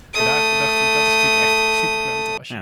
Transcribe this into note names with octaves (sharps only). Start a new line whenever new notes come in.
A3 D#6